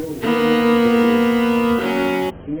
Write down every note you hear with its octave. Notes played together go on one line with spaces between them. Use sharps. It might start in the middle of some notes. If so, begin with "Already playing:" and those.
A#3 B3
F#3 C#4